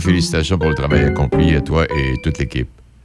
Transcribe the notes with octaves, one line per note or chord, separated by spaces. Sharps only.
E3 F3
A#4 G6
F2 G#3 C4 F#4 F#6 C7
D3 G3 G#3 C#4 D4 G4
B4 D7